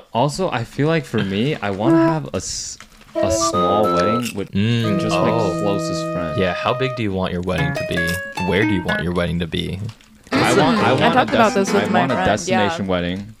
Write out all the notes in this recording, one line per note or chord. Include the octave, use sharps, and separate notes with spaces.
E4
E4 D#5
C#5
D6
F2 D#6
E6
E3 D#5
C#3
D#5
C#5
A5
D#4
G#3
A1 F2 A2 D#3 G#4 E5
D#4 G4 A#4 C5 G#5 C6
C2
B3 G5
F3 G#3 A3 B3
C4 D#5 E5 A#5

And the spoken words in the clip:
Also, I feel like for me, I want to have a, s- a small wedding with Mm, just oh. my closest friends. Yeah, how big do you want your wedding to be? Where do you want your wedding to be? I want. I I want a talked about this with I my want a friend, yeah. destination wedding.